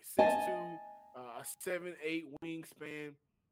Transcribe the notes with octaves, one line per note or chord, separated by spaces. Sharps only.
D#5 G#5 A5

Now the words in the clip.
6'2, uh, a 7'8 wingspan,